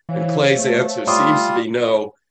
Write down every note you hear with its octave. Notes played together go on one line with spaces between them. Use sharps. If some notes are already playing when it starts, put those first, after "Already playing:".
E3 C5 C#5 F5
A3
G3 F4 C6 D6 D#6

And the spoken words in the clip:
And Clay's answer seems to be no,